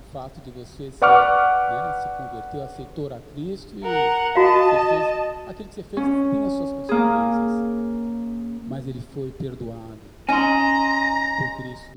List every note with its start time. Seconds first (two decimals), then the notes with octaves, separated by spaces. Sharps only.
1.02 B4 D5 F#5 C#6 D6 F6
3.83 A#4 F#5
4.36 F#4 D#5 F5 A5
5.97 C#4
6.89 A#3 G#4
10.29 C#4 D#4 G#5 A#5 C6